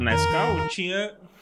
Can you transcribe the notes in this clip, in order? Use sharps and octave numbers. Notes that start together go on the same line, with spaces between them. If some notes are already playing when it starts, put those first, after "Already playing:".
Already playing: F2
D#3 A#4
D#3
F2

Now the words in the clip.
Nescau tinha,